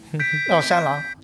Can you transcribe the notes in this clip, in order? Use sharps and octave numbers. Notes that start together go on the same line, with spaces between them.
G6 B6 D7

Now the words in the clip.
绕山廊。